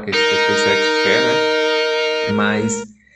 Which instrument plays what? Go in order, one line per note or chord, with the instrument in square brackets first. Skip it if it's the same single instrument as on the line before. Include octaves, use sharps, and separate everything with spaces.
[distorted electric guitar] D#4 [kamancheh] A#4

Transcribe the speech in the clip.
que a, que a SpaceX quer, né? Mas